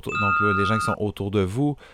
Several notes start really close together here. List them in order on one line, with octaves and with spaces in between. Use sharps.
E7 D#6 F6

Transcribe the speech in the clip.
donc les gens qui sont autour de vous,